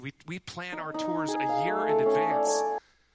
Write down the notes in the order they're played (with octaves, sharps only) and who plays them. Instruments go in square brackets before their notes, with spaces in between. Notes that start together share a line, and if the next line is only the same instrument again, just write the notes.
[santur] D#4
D#4
G#4
F5
A3
A4
C#4
D5
G#5